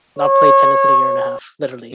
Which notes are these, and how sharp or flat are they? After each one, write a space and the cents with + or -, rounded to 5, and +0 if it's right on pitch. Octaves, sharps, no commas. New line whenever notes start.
C#5 -25